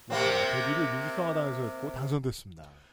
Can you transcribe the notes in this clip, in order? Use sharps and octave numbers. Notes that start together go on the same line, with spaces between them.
C3 A#3 C4